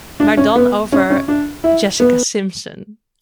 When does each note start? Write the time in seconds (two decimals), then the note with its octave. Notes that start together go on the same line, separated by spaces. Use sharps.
0.20 D4
0.37 C#4
0.56 B3
0.92 C#4
1.10 C#4
1.28 D4
1.64 E4
2.00 B3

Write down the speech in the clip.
maar dan over Jessica Simpson.